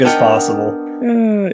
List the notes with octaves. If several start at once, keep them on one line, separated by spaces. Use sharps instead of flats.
B3 D4 A#4 D#5 F#5 G5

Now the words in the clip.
as possible. Uh,